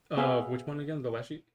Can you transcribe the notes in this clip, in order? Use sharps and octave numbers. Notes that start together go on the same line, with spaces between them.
B3 G#4 E5 F5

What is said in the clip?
uh, which one again? The Leshy?